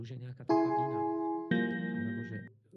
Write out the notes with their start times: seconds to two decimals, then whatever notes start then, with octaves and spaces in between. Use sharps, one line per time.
0.49 E4 G#4 G#5 C6
1.51 F3 G3 A#3 G6 A#6